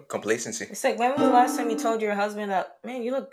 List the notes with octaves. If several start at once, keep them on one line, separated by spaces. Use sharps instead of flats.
C4 D4 D#4 A4 A#4 C#5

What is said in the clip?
Complacency. It's like when was the last time you told your husband that man, you look